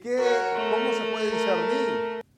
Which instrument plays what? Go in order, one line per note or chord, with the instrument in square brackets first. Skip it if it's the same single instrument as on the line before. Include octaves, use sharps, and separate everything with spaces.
[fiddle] F#4 C#5 [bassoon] A#4
[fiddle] A3
[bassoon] A#4